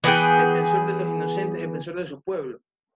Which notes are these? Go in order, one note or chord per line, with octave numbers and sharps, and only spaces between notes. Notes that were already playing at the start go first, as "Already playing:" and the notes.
E3 B3 G#4 G5